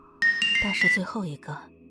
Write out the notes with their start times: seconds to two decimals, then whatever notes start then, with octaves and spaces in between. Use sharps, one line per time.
0.22 A#6
0.42 F7
0.55 C7
0.81 B6